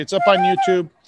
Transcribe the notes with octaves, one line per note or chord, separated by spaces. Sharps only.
F5
F5
G5
G5
F5